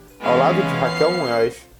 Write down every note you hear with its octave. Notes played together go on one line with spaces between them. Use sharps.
E3 G#3 B3 C#4 F5
C7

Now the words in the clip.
ao lado de Raquel Munhoz,